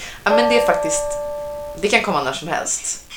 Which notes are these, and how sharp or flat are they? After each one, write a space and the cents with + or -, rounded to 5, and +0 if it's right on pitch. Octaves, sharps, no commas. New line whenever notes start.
D5 +0 A5 +10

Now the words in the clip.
Ja, men det är faktiskt, det kan komma när som helst.